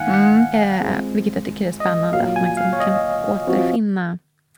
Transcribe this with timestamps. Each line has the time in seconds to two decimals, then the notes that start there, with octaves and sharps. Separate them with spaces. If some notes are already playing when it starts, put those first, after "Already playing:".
Already playing: G#2 D#3 A#3 D#4 F5 F#5 G#5
0.14 F#5
0.80 G#3 C4 F4
1.80 D#5
2.13 A#2 F#3 A#3 F5
2.36 G#5
2.57 F5
2.73 C#5
2.80 D#5
3.47 F3 C4 F#4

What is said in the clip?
Mm. Eh, vilket jag tycker är spännande att man liksom kan återfinna.